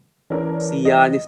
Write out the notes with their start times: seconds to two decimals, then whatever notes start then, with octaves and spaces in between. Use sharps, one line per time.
0.30 E3 C#4 D4 A#4
0.85 D#5